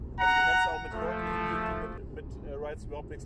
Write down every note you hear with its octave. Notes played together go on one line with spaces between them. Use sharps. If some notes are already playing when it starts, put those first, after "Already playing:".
F#5 A#5
F3 A3